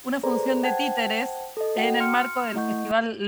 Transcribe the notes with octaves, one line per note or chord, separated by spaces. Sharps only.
G#4 A4 B4 C5 D5 A#5
C5 F#5 G5 A5 G#6
A4 D#5
F#4 F#5 G5
C6 F6 C#7
A3 E4 D#5 F#5 C#6 G6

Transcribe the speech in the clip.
una función de títeres en el marco del festival